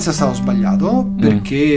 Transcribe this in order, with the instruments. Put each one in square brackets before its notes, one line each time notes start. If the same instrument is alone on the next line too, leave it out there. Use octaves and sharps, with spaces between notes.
[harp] G3